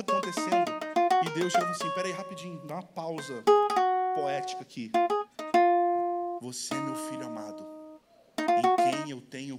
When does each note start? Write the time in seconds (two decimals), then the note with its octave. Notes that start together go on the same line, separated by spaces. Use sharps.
0.08 C#5
0.23 C5
0.37 D#4
0.52 F4
0.67 D#4
0.81 D#4
0.96 F4
1.10 F#4
1.26 A#4
1.41 C5
1.54 F5
1.61 D#5
1.80 C#5
3.18 C5
3.47 G#4
3.70 G#4
3.76 F#4
4.94 F4
5.10 G#4
5.39 D#4
5.54 F4
6.71 D#4
8.38 D#4
8.48 F4
8.64 F#4
8.78 F4
8.92 D#4